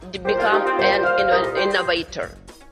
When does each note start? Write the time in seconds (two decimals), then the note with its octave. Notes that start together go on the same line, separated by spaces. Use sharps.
0.25 C2 A#2 G3 G4 C5
0.38 F4 A#4
0.51 D#4 G4
0.64 C4 F4
0.77 C2 A#2 G3 G4 C5
1.03 C5 F5
1.29 C2 A#2 G3 A#4 D#5
1.55 G4 C5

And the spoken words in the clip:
become an innovator.